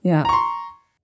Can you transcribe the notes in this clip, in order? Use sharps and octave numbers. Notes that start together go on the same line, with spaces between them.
A#5 C6 C#6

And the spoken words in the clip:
Ja,